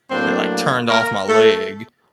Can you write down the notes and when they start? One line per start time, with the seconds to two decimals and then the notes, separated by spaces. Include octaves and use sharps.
0.10 A2 F#3 A#3 C4 D4 C5
0.88 A#3 A#4
1.28 A3 A4